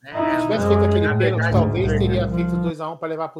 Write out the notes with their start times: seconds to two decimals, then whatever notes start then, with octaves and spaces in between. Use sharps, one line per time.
0.14 D#4 E4
0.57 F#2 G#3
1.05 A2
1.50 D2 G#2
1.80 C2 A2
2.32 F3